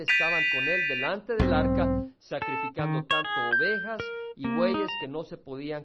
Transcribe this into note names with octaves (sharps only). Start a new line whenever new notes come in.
G6 A6 B6 D7 D#7 F7
B1 G#2 B2 C4
A4
D#3
C#5
G#4
G6
A#4
A#3
D#4
A#5